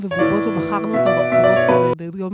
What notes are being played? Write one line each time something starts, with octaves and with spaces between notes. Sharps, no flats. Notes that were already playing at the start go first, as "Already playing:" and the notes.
C#5
A2 E3 D5
A2 E3
B2 E5
D5
D5
B2 E5
D5
C#5
B2 B4